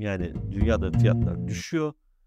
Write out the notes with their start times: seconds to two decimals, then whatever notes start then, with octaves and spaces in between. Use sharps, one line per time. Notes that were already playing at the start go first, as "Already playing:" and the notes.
0.20 D#2
0.35 G#1
0.61 D#2
0.93 A#2
1.22 F2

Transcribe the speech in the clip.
Yani dünyada fiyatlar düşüyor,